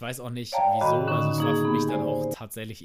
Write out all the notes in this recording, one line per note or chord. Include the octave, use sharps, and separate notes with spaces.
C#5 D5 F5 G5 A5 A#5
A2 D#3 F#4 D#5 A#5 B5
D3 D#3 C#4 D#4
A#3 D#4 G#4
B3 G4
C5 D5 G#5